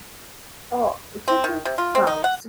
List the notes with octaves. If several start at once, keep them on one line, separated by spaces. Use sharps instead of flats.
C4
D#3
C3
F4
C4
D#4
F#5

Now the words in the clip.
Ó, o que, que eu falo? Se